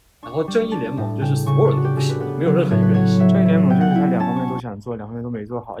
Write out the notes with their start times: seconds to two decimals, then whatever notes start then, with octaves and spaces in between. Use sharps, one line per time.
0.23 D4 C#6
0.48 G3
0.72 D4 A5
0.97 A2
1.21 C#3 G5
1.46 C#3 C#6
1.72 D4
1.77 F#4
1.85 G4
1.97 C#3 A4
2.09 B4
2.20 B3 B4
2.46 F#3
2.71 A2 C#5
2.82 B4
2.94 F#3 C#5
3.20 F#3 E5
3.46 E4
3.70 B3 G5
3.81 F#5
3.91 E4 G5
4.20 C#4 A5
4.36 C#6